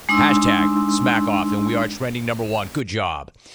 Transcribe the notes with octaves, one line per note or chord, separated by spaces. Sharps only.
G#3 D4 D#4 C6 E6